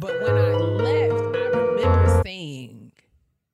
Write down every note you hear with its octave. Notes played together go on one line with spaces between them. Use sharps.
B4
G#2
B5
A#4
A#3
B4
A#3
F2
A#3